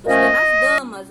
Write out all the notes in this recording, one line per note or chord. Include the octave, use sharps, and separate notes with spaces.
A#2 F3 A3 C#4 D#5